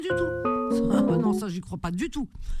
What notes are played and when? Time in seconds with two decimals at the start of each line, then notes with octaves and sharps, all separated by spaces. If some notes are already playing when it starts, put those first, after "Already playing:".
0.10 D#2 A2 F4 C5 F#6
0.44 B3 A4 C#5 D#6
0.71 A#3 C#4 A#4 C#5
0.93 G#3 B3 C#4 C5 D5
1.08 G2 E3 F4 A#4 B4
1.23 G#3 F#4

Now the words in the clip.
du tout. Ah non, ça j'y crois pas du tout.